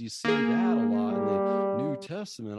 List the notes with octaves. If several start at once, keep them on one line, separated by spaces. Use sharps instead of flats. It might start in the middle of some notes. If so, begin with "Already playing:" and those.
A#3 G#4
G3